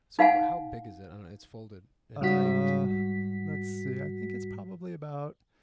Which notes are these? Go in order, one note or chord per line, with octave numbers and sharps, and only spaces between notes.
D#4 F5 F#5 G#5
G#2 G3 F#4 B6